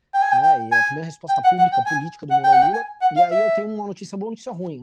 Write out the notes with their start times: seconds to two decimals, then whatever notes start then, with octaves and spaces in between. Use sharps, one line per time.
0.14 G5
0.23 G#5
0.32 G5
0.43 G5
0.72 G#5
1.29 G5
1.44 F#5
1.59 F#5
1.73 G5
1.87 G#5
2.31 F#5
2.44 G5
2.53 F#5
2.62 G5
2.74 G#5
3.02 F#5
3.17 F5
3.31 E5